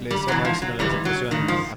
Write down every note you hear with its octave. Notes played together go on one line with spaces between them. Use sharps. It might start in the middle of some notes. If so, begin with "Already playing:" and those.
G3
G#2 E3 F#3
F3
F#3
G#2 E3 G3
F#3
G2 D#3
F3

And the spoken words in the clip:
Le deseamos éxito en la presentación a.